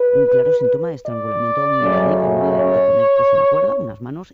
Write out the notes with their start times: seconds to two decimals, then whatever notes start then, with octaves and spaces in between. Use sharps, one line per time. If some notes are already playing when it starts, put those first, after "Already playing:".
Already playing: B4
1.05 D5
1.80 F#2 C#3 F#3 A3 C#4
2.56 C#5